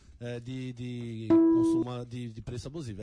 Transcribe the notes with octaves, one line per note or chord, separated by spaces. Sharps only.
E4